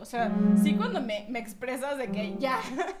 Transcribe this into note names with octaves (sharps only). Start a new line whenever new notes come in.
F#3 G#3
F3 G3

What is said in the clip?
O sea, sí cuando me, me expresas de que ya,